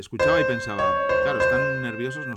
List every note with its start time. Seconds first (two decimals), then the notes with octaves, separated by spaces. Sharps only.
0.19 C5
0.79 C#5
1.09 C5
1.40 C5